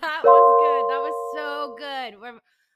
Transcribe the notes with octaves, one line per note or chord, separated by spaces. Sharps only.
A#4 C#5 F5 C6